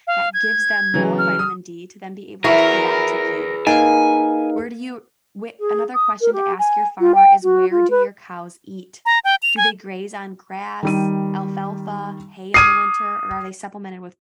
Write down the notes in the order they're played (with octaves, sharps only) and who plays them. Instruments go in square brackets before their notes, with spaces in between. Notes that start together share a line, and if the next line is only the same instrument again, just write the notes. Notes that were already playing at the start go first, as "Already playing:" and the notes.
[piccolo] F5
G#6
[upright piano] C#3 E3 F#3
[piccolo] F6
[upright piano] D#6
[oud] E3 E4 F#4 [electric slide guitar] G#4 B4 [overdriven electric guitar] A#4
[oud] A#3 [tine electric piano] D#4 A#4 F5 [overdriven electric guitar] G#5
[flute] G#4
D#6
A#4
G4
G#5
F4
G5
F#4
F4
B4
[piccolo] A#5
G5
F7
G#5
[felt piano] D#3 G3 D#7
[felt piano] D6 F6 G#6 [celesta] D#6 [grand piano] C7 D#7